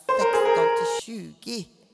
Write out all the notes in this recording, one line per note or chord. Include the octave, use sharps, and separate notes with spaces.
C5
A#4
G#4
A#4